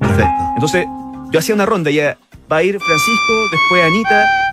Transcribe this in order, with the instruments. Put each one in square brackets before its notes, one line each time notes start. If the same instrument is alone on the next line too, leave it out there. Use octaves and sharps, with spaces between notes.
[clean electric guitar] C3 G#3 C4 G4 A#4
C4 G#5
[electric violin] D6
C#6
G5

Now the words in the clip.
Perfecto. Entonces, yo hacía una ronda, ya va a ir Francisco, después Anita,